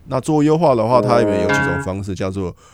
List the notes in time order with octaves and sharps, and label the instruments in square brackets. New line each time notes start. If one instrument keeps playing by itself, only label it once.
[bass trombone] G#2
[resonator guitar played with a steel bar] C#3